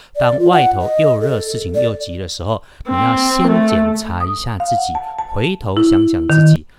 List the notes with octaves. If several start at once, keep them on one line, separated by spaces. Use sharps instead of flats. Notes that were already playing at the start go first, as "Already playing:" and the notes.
D5
F4
F#5
D#5
A4
D5
C4
A3
D#6
F5
F#5
A5
A5
E4
D#3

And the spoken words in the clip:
当外头又热、事情又急的时候，你要先检查一下自己，回头想想自己。